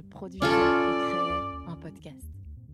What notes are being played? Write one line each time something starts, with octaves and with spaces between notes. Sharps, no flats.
C#4 F4 A4 D5